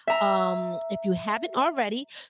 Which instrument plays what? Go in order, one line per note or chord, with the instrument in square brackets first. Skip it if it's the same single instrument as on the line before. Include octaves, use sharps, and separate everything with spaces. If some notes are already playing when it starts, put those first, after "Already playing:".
[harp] E5 A#5